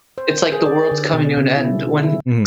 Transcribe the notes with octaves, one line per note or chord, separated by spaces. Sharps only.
C5
G#4
D5
D3
B2
C#3
E4
E4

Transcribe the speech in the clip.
It's like the world's coming to an end when mm.